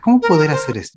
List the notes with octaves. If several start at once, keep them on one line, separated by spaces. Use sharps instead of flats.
A#4
A#4
C5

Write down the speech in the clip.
¿Cómo poder hacer esto?